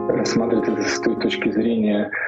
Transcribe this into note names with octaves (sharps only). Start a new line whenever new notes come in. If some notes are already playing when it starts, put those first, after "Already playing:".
Already playing: A#2 G#3 C4 F4 G#4
F#4 A#4
A#2 F4 G#4
F#4
C#4 F4 G#4
C#4 F4 G#4
G#3 F#4
G#3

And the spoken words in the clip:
Рассматривать это с той точки зрения,